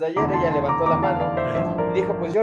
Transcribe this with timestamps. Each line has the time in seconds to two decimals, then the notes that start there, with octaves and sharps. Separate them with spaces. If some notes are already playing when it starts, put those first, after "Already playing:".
0.16 F1 E2 D3 A#5 D6
0.34 A5 C6
0.51 A5 C6
0.68 A#5 D6
0.86 F1 E2 D3 A#5 D6
1.03 F5 A5
1.20 D5 F5
1.37 C5 E5
1.55 A1 G2 F3 C5 E5
1.78 A#4 D5
2.01 A#4